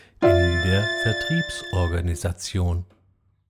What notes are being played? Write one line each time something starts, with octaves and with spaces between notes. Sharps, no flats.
F4 D5 E5 A6